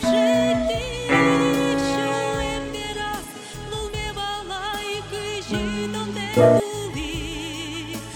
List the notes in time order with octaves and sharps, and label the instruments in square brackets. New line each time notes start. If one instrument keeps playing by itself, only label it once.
[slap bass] B3 [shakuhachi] E5
[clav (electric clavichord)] C#3 E3 G4 [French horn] C#4
[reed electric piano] G#3 F#6
[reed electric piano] A#2 D4 D#5 [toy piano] B4 E5